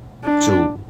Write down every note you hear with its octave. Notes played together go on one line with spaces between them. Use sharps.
D4